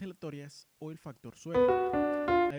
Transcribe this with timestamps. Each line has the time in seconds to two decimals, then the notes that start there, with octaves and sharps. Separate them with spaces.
1.54 B3
1.68 F#4
1.93 D4
2.28 F4